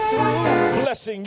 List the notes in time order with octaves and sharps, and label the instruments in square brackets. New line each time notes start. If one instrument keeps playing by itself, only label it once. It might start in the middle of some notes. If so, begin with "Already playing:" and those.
Already playing: [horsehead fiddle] A4
[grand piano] B2
G#3 B3 D4 F4
C3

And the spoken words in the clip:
through blessing